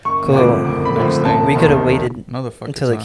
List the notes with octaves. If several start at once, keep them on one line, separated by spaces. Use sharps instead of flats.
F#1 C#6
F2 D3 F3 A3 D6
F#1 D6
B5
F2 D3 F3 A3
E1 A5
D#2 D#3 A5